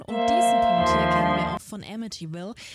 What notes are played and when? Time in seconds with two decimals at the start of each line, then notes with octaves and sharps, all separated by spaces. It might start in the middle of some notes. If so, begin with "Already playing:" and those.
0.11 A#3 C5 E5
0.78 D#2 F3 C6
1.15 D4